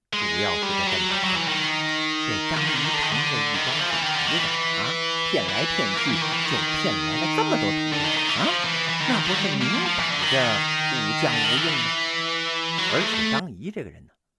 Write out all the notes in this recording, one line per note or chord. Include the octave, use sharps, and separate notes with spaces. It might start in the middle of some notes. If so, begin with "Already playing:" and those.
G#3
G3
F#3
G3
F#3
E3
D#3
D3
D#3
D3
D#3
D3
D#3
D3
D#3
E3
F3
E3
D#3
D3
D#3
E3
E3
A#3
E3
D#3
E3
D#3
D3
D#3
D#3
E3
F3
E3
E3
D#3
D#3
F3
F#3
G3
A#3
F3
F3
E3
D3
D#3
D3
D#3
E3
E3
F#3
G#3
A3
A3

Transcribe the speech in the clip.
主要是在战场上，这张仪凭着一张嘴皮子啊，骗来骗去就骗来了这么多土地啊。那不是明摆着武将无用吗？而且张仪这个人呢，